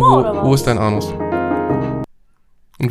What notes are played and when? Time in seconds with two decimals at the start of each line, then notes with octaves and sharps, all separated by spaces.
0.21 F2 D#3 G#3 F4 A#4
0.33 D#4 G#4
0.46 D#4 G#4
0.59 F4 A#4
0.95 F2 D#3 G#3 D#4 G#4
1.19 D#4 G#4
1.32 C4 F4
1.51 D#4 G#4
1.69 C2 C3 D#3 G#3 D#4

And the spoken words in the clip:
wo, wo ist dein Anus? In